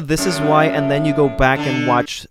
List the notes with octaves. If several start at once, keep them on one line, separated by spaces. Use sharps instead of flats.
F#2 A2
D3 D4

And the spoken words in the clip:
this is why and then you go back and watch